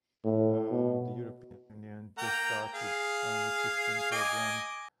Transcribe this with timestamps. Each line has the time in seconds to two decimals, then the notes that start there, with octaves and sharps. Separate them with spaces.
0.25 A2
0.71 B2
2.18 A#3 G5 A#5
2.75 G#4 F5
4.12 D#5 G#5 D6